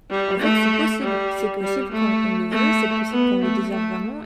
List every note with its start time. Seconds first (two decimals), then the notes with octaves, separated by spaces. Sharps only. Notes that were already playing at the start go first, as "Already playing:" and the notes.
0.10 G3
0.40 A3
1.00 G3
1.61 G3
1.92 A3
2.51 A3
3.12 B3
3.43 A3
3.73 A3